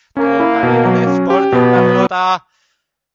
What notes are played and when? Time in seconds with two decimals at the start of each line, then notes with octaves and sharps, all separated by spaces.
0.17 A#3 C#4
0.40 E4
0.63 B2
0.85 F#3
1.07 C#4
1.30 G4
1.52 B2 B3
1.76 F#3